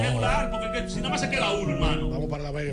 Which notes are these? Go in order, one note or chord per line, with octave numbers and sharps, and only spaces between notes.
F#3 A#3 E5
E5
F#3 A#3
E3 G#3
E3 G#3 F#5
E3 G#3
D#3 F#3 E5
C#3 E3 D#5
B2 D#3